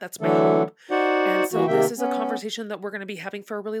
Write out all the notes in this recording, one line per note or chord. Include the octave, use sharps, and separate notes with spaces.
D3 E3 F#3 A3 A4
D#4 F#4 C5 D5 F#5
E3 A#3 F#4
C3 D#3 A#3 E5 G5
B3 C#4